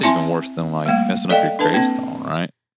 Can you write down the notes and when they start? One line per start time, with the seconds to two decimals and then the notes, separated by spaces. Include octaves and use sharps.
0.03 C4 E4 E5 G#5 C6
0.86 G3 A3 A#3 F5
1.30 A4 D5 D#5 F5 G5
1.59 D4 A4 B4 A5
1.74 A#3 C4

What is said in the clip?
no. even worse than like messing up your gravestone, right?